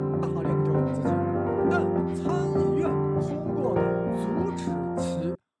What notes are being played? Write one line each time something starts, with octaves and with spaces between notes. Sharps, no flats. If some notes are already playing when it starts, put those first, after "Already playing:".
Already playing: F2 D3 G3 C4
F2
D3 G3
G1 C4
G2 F3 F4
G1 G4
A#4
G4
G2 F3
F2
D3 G3
F2 G4
D3 G3
A#1
A#2 G3
C5
A#1 A#4
A#2 G3
F2
F3
F2 C5